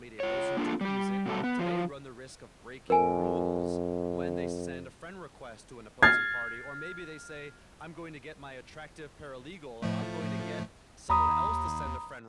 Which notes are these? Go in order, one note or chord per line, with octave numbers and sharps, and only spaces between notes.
F4 C#5
A#3 D4 F4 A4
G3 G4
B2 F#3 G3 A3 A4
B3
F3 F#3 F4
F2 A#4 G#5
F6 G#6 A6 C7
A2 F3 A3
D#2 A#5 B5 D#6